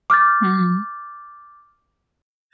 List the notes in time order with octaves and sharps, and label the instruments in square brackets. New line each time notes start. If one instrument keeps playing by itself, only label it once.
[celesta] D6 F6 G6 A6